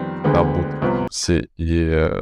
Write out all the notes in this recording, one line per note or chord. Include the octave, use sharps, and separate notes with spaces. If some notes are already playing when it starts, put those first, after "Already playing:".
Already playing: F2 D#3 G3 B3 C4
D2 D3 G#3 B3
C2 C3 F3 B3